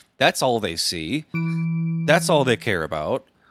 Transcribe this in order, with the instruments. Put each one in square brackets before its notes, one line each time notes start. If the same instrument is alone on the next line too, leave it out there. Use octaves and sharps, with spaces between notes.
[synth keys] E3 D7